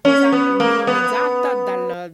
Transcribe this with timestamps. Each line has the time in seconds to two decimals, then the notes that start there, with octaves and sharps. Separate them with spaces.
0.05 C#4
0.32 B3
0.60 A#3
0.87 B3